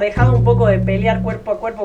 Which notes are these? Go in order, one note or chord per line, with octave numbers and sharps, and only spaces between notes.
A#1 F#3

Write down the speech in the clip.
dejado un poco de pelear cuerpo a cuerpo